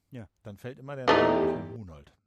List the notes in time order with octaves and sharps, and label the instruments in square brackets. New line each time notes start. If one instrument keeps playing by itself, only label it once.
[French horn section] E2 G4 [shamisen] E3 A3 D#4